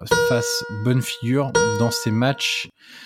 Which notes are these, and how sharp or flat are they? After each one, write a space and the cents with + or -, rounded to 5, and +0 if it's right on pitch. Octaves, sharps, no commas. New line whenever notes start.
A#4 +40
A#4 +25